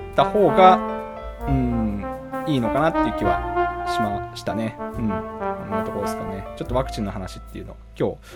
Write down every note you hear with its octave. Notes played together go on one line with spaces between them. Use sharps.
G3
A3
A#3
C4
C4
C4
D4
D#4
F4
F4
F4
D4
A3
A3
G3
A3
A3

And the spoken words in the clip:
た方が、うん、いいのかなっていう気はしましたね。うん。こんなところですかね。ちょっとワクチンの話っていうの今